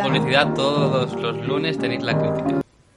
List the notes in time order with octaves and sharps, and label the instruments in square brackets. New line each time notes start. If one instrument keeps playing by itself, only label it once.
[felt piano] G#1 G#2 D#3 A#3
D#2 D#3 A#3 F4
A#1 G#2 D#3 G3
A#2 G3 A#3
D#2 C#3 G3
A#2 G#3 C#4 G4
G#1 G2 D#3 G#3 D#4
C#3 G3 C#4 F4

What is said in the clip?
o no. publicidad, todos los lunes tenéis la crítica.